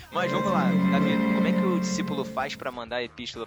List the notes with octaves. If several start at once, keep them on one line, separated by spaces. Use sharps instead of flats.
C#3 F#3 G3 A3 C5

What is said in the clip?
Mas vamos é lá, meu- Davi, como é que o discípulo faz pra mandar epístola